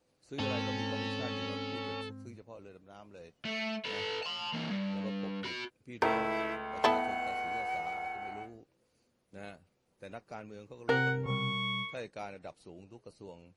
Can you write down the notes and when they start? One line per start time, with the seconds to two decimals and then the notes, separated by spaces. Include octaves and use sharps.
0.39 G#2 C4 C#4 A4
3.45 A3
3.85 A4 B4
4.23 A5 C6
4.53 E3 A#3
4.70 G2
5.44 F#4 B5
6.02 C#2 A3 E4 A#4
6.84 B3 E4 A4 F#5
10.89 C3 A#4 F#5
11.26 B2 G3 C#6